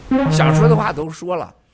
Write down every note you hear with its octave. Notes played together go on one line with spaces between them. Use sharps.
C4
C#4
D#3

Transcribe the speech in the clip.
想说的话都说了。